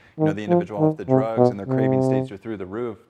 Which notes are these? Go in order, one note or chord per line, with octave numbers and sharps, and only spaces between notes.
D#3
F3
D#3
C3
B2
C3